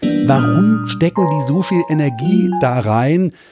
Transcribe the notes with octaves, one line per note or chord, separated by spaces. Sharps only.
E3 G3 A#3 B3 D4
A#2 G3 D4 D#6 F6
B4 C#5 G#5 A#5 C6
G5
F#3 F4
G#5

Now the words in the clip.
warum stecken die so viel Energie da rein?